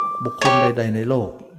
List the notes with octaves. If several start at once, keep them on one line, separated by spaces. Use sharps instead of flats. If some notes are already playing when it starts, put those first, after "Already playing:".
Already playing: D6
G4 C#5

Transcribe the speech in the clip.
บุคคลใด ๆ ในโลก